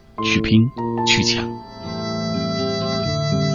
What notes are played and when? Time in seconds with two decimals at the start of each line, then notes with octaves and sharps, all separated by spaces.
0.18 A2 C6
0.77 A#2 A#5
0.98 A5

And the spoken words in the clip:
去拼去抢。